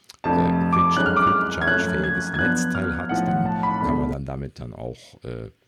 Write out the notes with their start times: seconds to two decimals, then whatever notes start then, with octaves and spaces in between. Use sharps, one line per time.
0.24 F1 F2 F3 A3 D4 A5
0.73 D6
0.96 F#2 D3 G#3 C#4 F#6
1.06 F6
1.16 D6
1.27 F6
1.61 G#6
1.67 F#2 F3 A3 C#4 F#6
2.04 G#6
2.34 G#6
2.38 F#2 F3 B3 D4 F#6
2.75 F6
3.09 B1 A2 F3 F#5
3.28 F#5
3.46 A5
3.63 B5
3.81 C#2 B2 A3 D4 B5